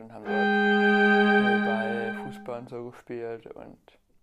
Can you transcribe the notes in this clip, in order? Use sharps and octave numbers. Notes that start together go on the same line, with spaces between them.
G#3 G5